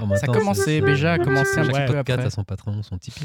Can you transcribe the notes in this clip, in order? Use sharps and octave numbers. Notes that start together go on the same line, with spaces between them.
D5
A4
G4
G4
F4
G4